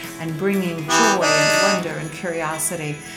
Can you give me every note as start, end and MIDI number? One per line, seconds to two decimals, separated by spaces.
0.88 1.13 52
0.88 1.13 59
0.88 1.13 67
1.20 1.77 62
1.20 1.77 63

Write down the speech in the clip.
and bringing joy and wonder and curiosity